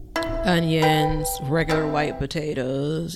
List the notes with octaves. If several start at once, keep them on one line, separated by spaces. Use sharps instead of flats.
E4
B4 G5
E3 C4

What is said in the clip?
Onions, regular white potatoes.